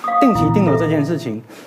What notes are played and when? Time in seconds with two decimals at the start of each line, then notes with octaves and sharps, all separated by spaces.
0.04 F5 D#6
0.35 A#2 E3 B3 E4
0.67 A4 E5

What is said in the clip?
定期定额这件事情